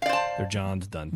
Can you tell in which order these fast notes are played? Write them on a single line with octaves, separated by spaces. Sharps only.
F5 D5 C5 A5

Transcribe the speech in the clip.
their Johns done hmm.